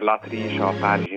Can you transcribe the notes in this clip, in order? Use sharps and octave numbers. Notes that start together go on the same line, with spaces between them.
G#2 F3 G#3 C#4 A#5
G#5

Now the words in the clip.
Latri is, a Párizsi